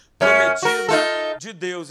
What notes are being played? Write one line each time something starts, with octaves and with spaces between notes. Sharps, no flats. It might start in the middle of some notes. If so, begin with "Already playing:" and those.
F#2 C#4
F#4 A#4
D#4 F4 A4